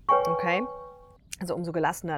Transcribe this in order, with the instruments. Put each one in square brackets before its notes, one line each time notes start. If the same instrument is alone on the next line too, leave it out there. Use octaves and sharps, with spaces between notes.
[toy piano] B4 C#5 G5 G#5 C#6